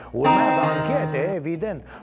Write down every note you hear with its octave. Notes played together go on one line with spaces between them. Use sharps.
C4 D#4
D#3